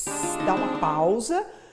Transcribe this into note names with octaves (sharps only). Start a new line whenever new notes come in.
D3 G#3 D4 G4
F4
D#4
C4
C4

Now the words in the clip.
dar uma pausa,